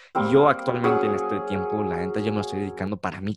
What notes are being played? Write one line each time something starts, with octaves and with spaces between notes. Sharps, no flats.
G3 A#3 C4
F#3 C#4 G#4 C#6